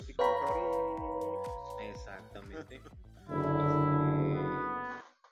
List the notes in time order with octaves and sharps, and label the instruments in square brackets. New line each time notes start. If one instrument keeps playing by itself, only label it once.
[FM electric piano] B4 C#5 F5 G5 A#5 B5
[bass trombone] F#1 [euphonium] D3 [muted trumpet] E4
[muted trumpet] B3